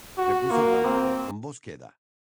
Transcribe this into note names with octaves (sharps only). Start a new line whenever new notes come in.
F#4
A#3
C4